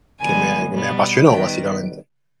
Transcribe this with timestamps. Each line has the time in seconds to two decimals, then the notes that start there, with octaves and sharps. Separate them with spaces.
0.21 D3 F3 G#3 B3 G#5
0.73 B2 G3 B3
1.24 D#3 G3 B3 G5